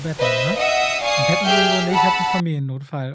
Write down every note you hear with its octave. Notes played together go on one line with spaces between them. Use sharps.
B4 C5 D#5 E5
D#5 E5 F#5 D#6 E6
D5 F5 G#5 C#6 D#6 C7
G4 G#4 E5 G5 F6 G6
F#5 A5 B5 E6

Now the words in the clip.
Batman, ne? Und Pattinson so, nee, ich habe einen Familiennotfall.